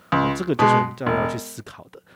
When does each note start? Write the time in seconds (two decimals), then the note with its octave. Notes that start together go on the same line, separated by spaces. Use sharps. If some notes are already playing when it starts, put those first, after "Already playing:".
0.12 C#2
0.59 B2 G#3
1.07 E1